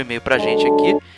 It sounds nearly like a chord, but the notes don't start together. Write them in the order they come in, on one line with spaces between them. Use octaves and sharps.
D3 G#3 F#3 D4